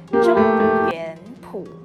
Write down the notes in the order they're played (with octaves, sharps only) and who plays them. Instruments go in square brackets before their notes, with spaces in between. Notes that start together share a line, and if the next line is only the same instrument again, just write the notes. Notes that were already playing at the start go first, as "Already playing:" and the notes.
[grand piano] A#3 [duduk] G4
[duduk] F4
[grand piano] A3 [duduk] G4
[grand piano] A3